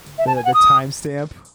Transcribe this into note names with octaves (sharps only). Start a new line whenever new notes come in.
E5
A5
G#5
F#5
D#6